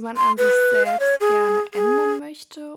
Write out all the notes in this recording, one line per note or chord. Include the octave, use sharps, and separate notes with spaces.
C6
B4
F5
C#5
G#4
G#4